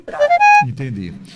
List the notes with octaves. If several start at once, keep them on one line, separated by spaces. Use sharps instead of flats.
D5
F5
G#5